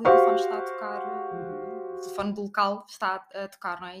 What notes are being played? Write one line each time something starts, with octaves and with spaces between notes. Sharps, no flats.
F#4 G4 C5 F5 C#6